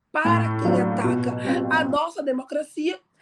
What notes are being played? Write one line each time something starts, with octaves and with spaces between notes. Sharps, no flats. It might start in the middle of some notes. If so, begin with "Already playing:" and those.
A2
F#3 A#3 D4 F4
B2
G3 C4 F4